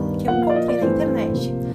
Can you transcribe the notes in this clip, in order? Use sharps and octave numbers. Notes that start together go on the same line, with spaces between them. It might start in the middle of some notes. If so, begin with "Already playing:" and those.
Already playing: G2 D#3 G3 B3
A#2 F3 A#3 F#5
F5
D5
D#5
D5
G2 E3 A3 C4 C5
C3 F3 A#3